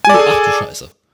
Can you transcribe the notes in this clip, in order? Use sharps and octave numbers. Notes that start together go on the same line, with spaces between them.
G#4 A4 D5 G#5